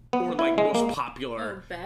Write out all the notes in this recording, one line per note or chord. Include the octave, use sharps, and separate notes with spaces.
B3
E4
G#3
A#3